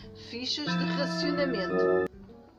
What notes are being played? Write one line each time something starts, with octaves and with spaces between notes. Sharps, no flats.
F3 E4 E6 G6 A6 D#7
F4
F#2 D#6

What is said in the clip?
fichas de racionamento.